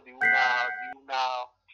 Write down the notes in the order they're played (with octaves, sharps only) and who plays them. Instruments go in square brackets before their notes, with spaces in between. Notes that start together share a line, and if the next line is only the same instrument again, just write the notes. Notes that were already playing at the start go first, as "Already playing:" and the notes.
[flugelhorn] F#5 [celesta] G6 B6 C7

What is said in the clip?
di una, di una